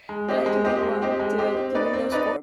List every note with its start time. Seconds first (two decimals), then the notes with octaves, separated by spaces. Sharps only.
0.09 G#3
0.29 C4 G4 C5 D#5
0.46 G#3
0.65 C4 G4 C5 D#5
0.83 G#3
1.02 C4 G4 C5 D#5
1.19 G#3
1.38 C4 G4 C5 D#5
1.57 C4
1.75 D#4 B4 D5
1.93 C4
2.12 D#4 B4 D5